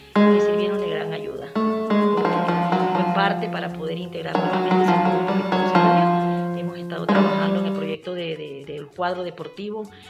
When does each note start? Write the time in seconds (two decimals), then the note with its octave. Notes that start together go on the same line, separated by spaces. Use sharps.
0.15 G#3
1.55 A3
1.90 G#3
2.17 F#3
2.25 F3
2.48 F3
2.72 F#3
2.95 F3
4.35 F#3
4.53 F#3
4.71 F#3
4.88 F3
5.05 F#3
5.28 G3
5.52 F#3
5.75 F3
7.09 G#3
7.15 G3